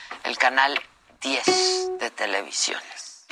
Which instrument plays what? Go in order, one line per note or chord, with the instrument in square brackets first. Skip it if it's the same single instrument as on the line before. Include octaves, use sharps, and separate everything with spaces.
[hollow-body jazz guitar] F#4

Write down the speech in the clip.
El canal 10 de televisiones.